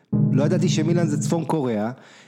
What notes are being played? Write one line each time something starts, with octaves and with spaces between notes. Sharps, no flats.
B2 D3 D#3 G#3